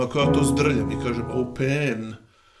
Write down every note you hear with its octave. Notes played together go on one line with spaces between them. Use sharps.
E2 C#3 B3